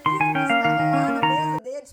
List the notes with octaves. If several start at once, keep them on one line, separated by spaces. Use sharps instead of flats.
D#3 C6
D#3 G#5
C#4 G5
A#3 F5
D#3 F5
D#3
C#4
A#3
D#3 A#5
D#3